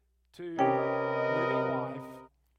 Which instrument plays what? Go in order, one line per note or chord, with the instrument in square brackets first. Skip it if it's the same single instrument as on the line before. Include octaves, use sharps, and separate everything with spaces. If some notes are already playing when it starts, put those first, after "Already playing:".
[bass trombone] C3 [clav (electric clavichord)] C#4 G4 [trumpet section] A#4 B4 D#5 [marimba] G5